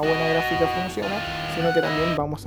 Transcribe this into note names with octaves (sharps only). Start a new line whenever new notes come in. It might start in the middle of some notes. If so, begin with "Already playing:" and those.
F#4 D#5
D#3 F4
F#5
E4 D#5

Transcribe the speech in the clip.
buena gráfica funciona, sino que también vamos